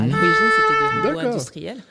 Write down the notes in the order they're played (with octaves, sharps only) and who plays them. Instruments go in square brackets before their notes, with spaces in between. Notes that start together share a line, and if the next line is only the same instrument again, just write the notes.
[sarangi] A4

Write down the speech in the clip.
À l'origine c'était des robots industriels.